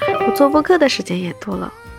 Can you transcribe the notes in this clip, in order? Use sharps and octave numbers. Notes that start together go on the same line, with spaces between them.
D5
G4
D#5
G4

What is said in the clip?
我做播客的时间也多了。